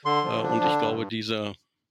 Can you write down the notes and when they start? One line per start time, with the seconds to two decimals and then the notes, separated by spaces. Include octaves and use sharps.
0.05 D3 C6
0.24 F3
0.43 D4
0.61 D3
0.81 G2